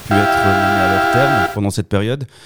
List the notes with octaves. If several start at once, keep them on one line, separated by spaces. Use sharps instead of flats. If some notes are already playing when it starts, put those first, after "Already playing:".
E4 G4 F5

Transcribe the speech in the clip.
pu être menés à leur terme pendant cette période?